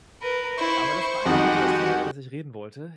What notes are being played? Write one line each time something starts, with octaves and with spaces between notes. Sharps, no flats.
A#4 B4
E4 C5 C#6
F2 D#3 G3 G#3 F#4 G4 F#5